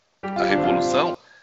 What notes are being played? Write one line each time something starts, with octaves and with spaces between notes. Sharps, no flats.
G3 G4
G3 F4
D4
C4
F4
C4
C4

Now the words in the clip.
a Revolução,